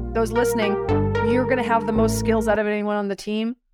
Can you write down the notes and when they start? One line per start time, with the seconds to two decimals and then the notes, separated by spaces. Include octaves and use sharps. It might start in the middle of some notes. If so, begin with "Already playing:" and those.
Already playing: A#1 A#2 G3 F4
0.36 A#4
0.62 G4
0.88 G1 G2 D3 G3 A4
1.15 A#4
1.95 A1 A2 A3